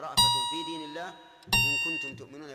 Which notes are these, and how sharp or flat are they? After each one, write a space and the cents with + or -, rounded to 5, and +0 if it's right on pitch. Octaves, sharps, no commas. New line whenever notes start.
A#5 +45
A#5 -15